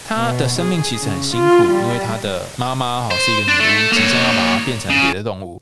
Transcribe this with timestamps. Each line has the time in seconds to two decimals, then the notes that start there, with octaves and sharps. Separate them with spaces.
0.14 B2
0.59 G#4
1.01 C#3
1.34 F4
1.71 G3
3.10 C5
3.48 D4
3.60 A3
3.92 A#3 C#5
4.90 C#3